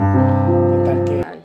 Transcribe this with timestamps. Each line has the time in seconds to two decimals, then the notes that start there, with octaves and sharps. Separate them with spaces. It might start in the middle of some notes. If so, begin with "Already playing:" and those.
Already playing: G2
0.13 C3
0.47 F3